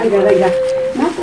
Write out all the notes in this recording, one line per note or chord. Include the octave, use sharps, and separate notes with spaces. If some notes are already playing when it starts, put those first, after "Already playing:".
C5